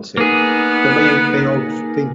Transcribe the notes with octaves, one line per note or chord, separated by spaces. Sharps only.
A#3 B3 D#4 G#4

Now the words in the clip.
Tse. Também tem, tem